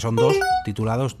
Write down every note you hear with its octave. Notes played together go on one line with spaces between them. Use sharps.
A#4
G4
F#5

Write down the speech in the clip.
son dos, titulados